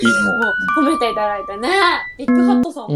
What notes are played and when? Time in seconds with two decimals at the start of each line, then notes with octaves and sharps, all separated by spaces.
0.05 F6
0.42 F#6
0.68 D6
1.72 B6
2.28 B3